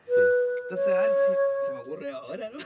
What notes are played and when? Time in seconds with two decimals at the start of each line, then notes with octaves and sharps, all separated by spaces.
0.09 B4
0.74 C#5